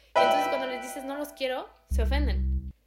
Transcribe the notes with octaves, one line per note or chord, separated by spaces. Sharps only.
B4 E5 G5
C2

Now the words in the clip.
Y entonces cuando les dices no los quiero, se ofenden.